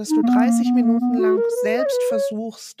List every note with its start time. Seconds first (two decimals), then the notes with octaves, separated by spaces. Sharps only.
0.09 D#4
0.23 A#3
0.28 B3
0.46 A#3
0.64 B3
0.83 A#3
1.01 B3
1.19 F#4
1.37 A#4
1.51 A#4
1.56 B4
1.78 D#5
1.86 C#5
1.93 B4
2.11 C#5